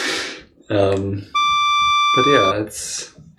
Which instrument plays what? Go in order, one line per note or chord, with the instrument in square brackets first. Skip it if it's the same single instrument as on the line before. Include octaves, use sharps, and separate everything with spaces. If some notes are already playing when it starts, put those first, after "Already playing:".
[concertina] D6